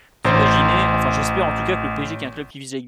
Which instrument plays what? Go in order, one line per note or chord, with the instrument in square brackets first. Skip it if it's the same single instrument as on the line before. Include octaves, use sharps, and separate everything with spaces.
[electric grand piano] A1 C5